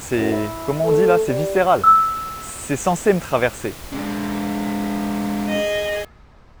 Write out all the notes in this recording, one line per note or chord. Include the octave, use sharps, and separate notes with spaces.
F#2
E4
A3
G3
E6
G#3 D4
G#4 D#5